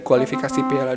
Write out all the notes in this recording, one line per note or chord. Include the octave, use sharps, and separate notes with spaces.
A3
C4
C4